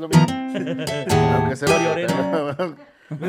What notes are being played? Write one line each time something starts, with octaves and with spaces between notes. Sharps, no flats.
D#3 F3 B3 E4 A#4 A#5
C4
A4 E5
D#2 A2 G4 G#4 F#5 A5
G4 A4 D#5 E5 F#5 G#5
F#3 C#4 D5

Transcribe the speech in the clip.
lo mismo. Aunque será. Me